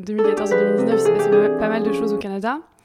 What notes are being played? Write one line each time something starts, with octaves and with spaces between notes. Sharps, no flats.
A4
D4 G#4
G4
F3 B4
C3
A4
E3 G#4
G4
D4 G#4
F3
C#4